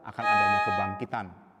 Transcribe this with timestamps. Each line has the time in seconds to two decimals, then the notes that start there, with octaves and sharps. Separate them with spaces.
0.21 D#5 G#5